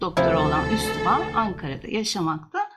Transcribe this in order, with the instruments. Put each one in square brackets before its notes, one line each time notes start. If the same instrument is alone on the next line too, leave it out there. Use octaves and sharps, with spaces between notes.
[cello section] D2 A4 [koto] C3 F3 E4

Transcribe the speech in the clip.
doktoru olan Üstübal Ankara'da yaşamakta